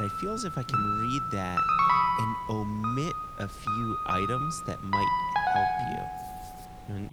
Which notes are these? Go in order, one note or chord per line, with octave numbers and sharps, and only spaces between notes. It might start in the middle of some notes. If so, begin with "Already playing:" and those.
Already playing: E6
E6
E6
D#6
C#6
B5
D#6
D#6
D#6
B5
G#5
F#5
G#5